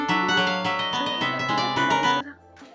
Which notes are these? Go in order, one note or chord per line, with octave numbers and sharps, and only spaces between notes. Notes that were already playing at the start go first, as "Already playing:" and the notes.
Already playing: D4 A4
F#3 E5
F#5
F#3
F5
F#3 E5
D#5
B3
D#5
C3 E5
E5
G#3
D5
C#3 B4
A#4
B3 B4